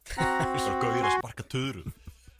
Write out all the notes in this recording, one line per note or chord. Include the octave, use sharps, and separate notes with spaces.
C4 F#4 F#5 A#5
F#4 G#5 C6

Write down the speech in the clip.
Bara gauðir að sparka töðru.